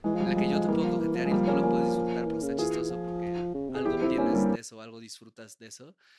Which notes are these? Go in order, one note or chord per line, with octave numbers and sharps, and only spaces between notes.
E3 G#3
F3
G3
F3
G#3
G#3
E3 G3 A#3
F3
E3
F3
G#3
G3 A#3
A#3 C#4
A#3 C#4
F3
E3
C#3
E3 F4 G#4
F3
C#3
C3
G#4
E2 E4 G4
F2 C4 E4
G2 A#3 C#4
G3 A#3